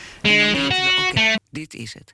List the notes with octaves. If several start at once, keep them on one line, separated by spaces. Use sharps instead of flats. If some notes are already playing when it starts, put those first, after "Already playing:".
G#3
C#3
F#4
A3